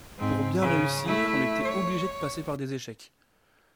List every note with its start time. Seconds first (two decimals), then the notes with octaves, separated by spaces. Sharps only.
0.19 G#2 C4
0.61 C#3
1.07 A3 E4
1.62 C#5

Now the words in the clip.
pour bien réussir, on était obligé de passer par des échecs.